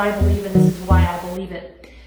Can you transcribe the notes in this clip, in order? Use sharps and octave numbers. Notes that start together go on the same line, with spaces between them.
E2
D#3 F#3
E2